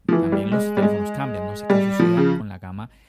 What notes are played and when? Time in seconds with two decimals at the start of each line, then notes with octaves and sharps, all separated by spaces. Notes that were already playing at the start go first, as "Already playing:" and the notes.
0.08 F3
0.12 E3
0.32 G3
0.52 G#3
0.77 G3
0.82 G#3
1.70 G3
1.99 F3
2.17 C#3